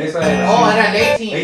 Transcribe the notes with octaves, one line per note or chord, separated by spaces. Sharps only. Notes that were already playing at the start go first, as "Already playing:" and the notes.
B1 D#4
D4 C5 A5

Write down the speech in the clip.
Esa era. Oh, sí. era el 18.